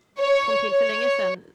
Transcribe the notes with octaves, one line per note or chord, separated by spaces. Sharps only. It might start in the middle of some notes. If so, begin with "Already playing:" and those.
C#5
C#5